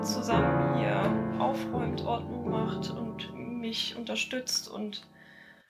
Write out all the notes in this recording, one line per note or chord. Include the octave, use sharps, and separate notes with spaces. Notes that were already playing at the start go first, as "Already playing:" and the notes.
Already playing: G#2 F3 A3 D4
E2 C#3 F3
A2 F3 A3
F2 D3 G3
C3 D#3 F#3 A3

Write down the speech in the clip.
zusammen hier aufräumt, Ordnung macht und mich unterstützt und